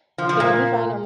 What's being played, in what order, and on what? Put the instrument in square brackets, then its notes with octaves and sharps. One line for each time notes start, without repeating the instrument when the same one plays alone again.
[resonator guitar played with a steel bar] F3
F3
A#2